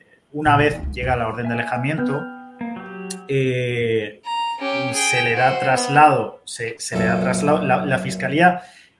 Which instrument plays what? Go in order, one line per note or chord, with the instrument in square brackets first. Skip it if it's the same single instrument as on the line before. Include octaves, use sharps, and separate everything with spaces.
[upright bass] A#2
A3
D#2
C#2
F2
[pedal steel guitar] E5 G#5
[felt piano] B3 [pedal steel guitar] G5 F6 G6
[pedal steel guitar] A#3
F#3 G4
[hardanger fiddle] A#5
C#4 G4
G#4 G5
F#4 C5
B3
[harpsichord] B1 F#2 A#2 A4